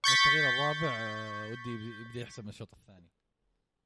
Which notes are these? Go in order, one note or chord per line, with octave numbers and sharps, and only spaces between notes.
C#6 G6 A6 B6